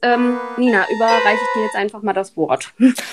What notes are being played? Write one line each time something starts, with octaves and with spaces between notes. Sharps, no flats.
A#3 B3 B4
A5 A#5
B4 C5 B5